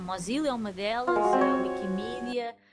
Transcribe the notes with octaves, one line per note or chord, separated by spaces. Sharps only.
F4
G#3
F#4
C4
C#5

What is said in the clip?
Mozilla é uma delas, a Wikimedia,